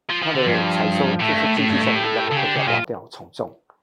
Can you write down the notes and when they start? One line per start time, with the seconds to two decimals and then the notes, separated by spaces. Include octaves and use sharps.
0.10 F3
0.23 F3
0.35 D3
0.46 G2 F3
1.20 A2 A3
1.32 G2
1.45 A2
1.57 A2 A3
1.70 G2
1.75 A3
1.81 A2
1.94 G4
2.05 A4
2.16 G4
2.27 C#3 A4
2.37 G4
2.43 D3
2.55 C#3
2.67 A#2 F4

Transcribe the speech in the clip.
它的采收就是经济价值比较不够，就要挖掉重种，